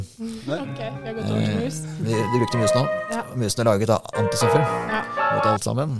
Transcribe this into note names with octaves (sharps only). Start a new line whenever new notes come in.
C2 C#3 C#4
G4
D#3
G#4 B5
F3 A#3 C5 D#5
A#4 C5 D5
A#4 B4 E5 G#5 B5 D#6
A#1
D6 A6
C#5 D5 G#5 A5 E6 F6
G#5 C#6 E6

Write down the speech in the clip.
Ok, vi har gått over til mus. De, de brukte mus nå. Ja. Musene laget da antistoffer Ja. mot alt sammen.